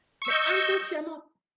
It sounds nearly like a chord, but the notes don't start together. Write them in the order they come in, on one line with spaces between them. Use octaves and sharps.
C#6 E6 G6 D#5